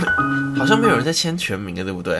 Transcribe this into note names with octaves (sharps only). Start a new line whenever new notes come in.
F#6
C#3 D#6
C#3
D#6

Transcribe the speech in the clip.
好像没有人在签全名的，对不对？